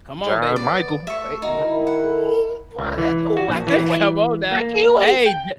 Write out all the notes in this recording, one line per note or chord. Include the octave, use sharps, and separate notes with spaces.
B3 D5
A3 E5 C#6
D#3 G#3 D#4 F#4 A#4
D#3 E4
F#5
C#2
E3
F#4
A#1
E3
A#3
G5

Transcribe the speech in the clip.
Come on, John baby. Michael. Hey, bro. Ooh, boy, that- ooh, I can't wait. Come on now. I can't wait. Hey,